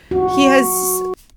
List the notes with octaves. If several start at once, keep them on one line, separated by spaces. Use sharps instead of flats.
F#4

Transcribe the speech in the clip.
he has